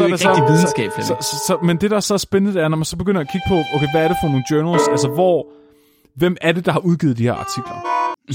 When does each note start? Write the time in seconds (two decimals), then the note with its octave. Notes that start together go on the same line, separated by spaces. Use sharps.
0.24 G#4 A4 D#5 A5 A#5 F#6
3.27 G5
4.73 D4 A4 A#4 D#5 E5 B5
7.35 G4
7.64 F4
7.84 D#4 F4 B4 C#6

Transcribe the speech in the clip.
er jo ikke rigtig videnskab, så, så, så, men det, der er så spændende, det er, når man så begynder at kigge på, okay, hvad er det for nogle journals, altså hvor, hvem er det, der har udgivet de her artikler? Mm-hmm.